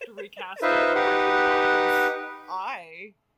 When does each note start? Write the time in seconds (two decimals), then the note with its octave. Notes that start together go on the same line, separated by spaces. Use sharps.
0.62 D#4 F4 B4 C5 E5
0.95 D#4 G4 B4 F#5